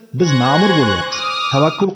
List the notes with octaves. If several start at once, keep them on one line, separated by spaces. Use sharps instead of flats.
C5 G#5 C#6 F#6 G#6 A#6
D6 D#6 F6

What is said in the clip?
biz ma'mur bo'lyapmiz. Tavakkul